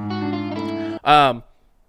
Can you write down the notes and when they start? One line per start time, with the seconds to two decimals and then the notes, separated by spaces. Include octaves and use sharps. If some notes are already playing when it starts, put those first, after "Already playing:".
Already playing: G#2
0.10 F#4
0.21 D4
0.33 F4
0.51 D#4
0.56 A3 E4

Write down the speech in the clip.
Um,